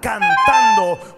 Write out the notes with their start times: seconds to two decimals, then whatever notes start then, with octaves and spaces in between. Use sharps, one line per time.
0.21 G#5
0.29 G5
0.37 C6
0.45 G#5
0.53 A5